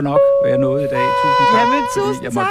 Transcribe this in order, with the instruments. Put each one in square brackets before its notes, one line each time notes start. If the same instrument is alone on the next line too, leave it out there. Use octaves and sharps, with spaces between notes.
[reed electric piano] C#5
[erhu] B4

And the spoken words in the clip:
nok, hvad jeg nåede i dag. Tusind tak, Jamen, tusind fordi jeg måtte